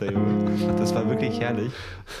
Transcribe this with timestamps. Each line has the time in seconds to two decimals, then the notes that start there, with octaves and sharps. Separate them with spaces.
0.15 G#2 F3
0.59 F3
1.02 A3
1.32 A#3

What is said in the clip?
der Junge. Das war wirklich herrlich.